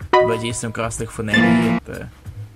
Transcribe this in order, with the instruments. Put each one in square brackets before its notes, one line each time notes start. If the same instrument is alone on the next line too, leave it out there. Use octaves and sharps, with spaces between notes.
[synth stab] F#4 D#5 B5
[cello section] E3 F3 A#3 [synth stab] A6